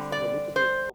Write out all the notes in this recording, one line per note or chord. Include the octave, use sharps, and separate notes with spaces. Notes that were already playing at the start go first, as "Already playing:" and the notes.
Already playing: D3 G3 C4
D5
C5